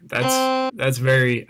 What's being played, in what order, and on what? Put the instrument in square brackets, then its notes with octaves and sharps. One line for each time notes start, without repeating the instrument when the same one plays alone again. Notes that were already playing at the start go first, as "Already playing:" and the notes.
[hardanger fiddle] C4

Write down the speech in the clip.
That's that's very.